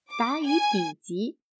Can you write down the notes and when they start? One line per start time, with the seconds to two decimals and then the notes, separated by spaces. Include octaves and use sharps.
0.11 D6
0.44 G#5